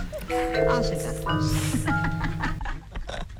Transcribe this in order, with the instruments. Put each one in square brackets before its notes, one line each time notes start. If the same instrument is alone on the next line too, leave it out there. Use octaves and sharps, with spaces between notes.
[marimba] E4 B4 F#5
D#3 A4 A#4 C5 E5
G2 A#2 D3 D#3 D#4
E3 G#5 F6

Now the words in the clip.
Ah, c'est atroce.